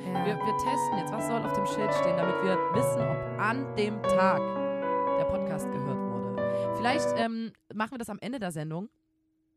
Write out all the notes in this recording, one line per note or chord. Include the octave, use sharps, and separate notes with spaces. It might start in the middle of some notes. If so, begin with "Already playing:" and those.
Already playing: C#3 B3
C#3 G5
B3 B5
B3 A#5
D3 G5
D3 E5
C#4 B4
D3 B4
E5
D5
C#4 C#5
E4 A#4
E4 B4
B2 C#5
B2 E5
A#3
A#3
A#3
G3 C#5
E4
C#4
E4 B4
C#4 C#5
G3
B3
G3
B3
A#2 D5
E4
B3 D5